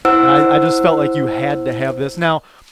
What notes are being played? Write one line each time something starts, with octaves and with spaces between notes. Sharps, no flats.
E4 C5 F#5 E6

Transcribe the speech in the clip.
And I, I just felt like you had to have this. Now,